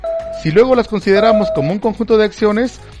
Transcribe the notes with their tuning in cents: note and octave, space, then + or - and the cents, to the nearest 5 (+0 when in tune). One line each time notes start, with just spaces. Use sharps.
E5 +5
E5 -40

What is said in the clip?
Si luego las consideramos como un conjunto de acciones,